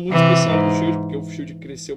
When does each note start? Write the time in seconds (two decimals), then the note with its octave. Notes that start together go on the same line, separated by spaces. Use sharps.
0.11 C3 E3
0.48 G#2